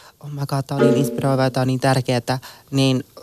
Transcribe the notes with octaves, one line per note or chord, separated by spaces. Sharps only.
A#3 B3 F#4 A4 A#4 D5